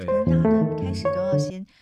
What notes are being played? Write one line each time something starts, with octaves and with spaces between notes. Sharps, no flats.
C5
E2
A3
D#3
F#2
C#5
D3